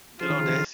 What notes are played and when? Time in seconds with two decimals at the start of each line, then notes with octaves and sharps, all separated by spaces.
0.20 F3 F4
0.30 D#3
0.39 C#3
0.49 D#3